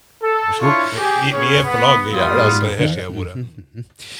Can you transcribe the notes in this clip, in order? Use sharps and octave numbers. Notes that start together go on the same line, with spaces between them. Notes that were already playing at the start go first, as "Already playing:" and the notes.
A4
D4 E4 F4 C#5 C#6
G4 G#4
B3 C#4 G#4 C#5
B3
G3 B3 F4 F5 D#6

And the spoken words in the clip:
Vær så god. vi, vi er på lag, vi. Vi er det, altså. på denne siden av bordet.